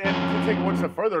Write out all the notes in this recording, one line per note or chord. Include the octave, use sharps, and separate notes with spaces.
F2 C#4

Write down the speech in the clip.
and to take it one step further